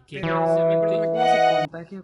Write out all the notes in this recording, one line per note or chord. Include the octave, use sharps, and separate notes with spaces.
E3
D#5 F#5